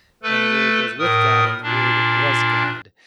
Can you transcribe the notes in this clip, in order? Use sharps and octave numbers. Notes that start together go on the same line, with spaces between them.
A3 A4 B4
A2 A#4 D#6
A#2 D4